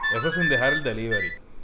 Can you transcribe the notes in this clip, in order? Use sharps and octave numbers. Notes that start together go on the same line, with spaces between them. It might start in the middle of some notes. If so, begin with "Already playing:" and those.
A6
E6
F#6
G#6
A6
A6
B6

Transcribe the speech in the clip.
Eso sin dejar el delivery.